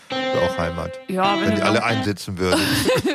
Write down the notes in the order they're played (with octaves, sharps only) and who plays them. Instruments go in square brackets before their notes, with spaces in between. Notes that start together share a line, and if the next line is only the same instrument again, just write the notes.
[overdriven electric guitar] C4
E4
C4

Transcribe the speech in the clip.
Wäre auch Heimat. Ja, wenn wenn die alle einsitzen würden.